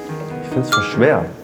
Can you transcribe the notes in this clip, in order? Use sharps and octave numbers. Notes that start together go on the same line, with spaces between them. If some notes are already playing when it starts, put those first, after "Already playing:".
Already playing: B3 D#4 G#4
D#3
B3
D#4
G#4 D6 F6
D#3